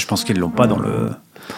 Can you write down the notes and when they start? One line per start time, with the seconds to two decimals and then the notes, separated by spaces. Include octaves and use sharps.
0.16 A#3
0.53 A#1 C3 D#3 A3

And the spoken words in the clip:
Je pense qu'ils l'ont pas dans le.